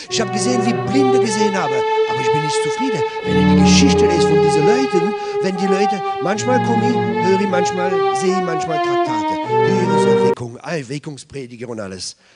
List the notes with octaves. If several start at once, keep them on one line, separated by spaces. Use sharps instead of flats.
B2 G3 F#4
G4
A4
F2 D3 F#3 A4
G#4
G4
A#2 F#3 G#4
A4
G#4
G4
F#4
F4
D#4
B2 G3 A4
A#4